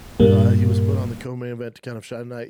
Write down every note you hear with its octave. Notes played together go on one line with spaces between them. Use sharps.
G2 A#2 G3 A#3